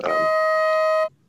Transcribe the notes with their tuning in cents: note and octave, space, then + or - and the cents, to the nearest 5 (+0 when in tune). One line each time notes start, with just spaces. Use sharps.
D#5 +25 C6 -30